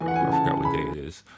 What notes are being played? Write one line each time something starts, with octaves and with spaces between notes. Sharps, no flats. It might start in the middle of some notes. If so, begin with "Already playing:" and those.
E3 G#5
F#5
G#5
C#3
A5
C#2
C#2 B5